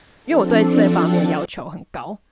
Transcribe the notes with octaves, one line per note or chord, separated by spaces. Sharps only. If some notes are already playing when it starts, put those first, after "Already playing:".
F3 C4 D4 A4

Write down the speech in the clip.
因为我对这方面要求很高。